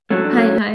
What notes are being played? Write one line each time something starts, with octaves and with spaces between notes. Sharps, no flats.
A2 F#3 A3 C#4
D4
C#4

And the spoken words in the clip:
はいはい。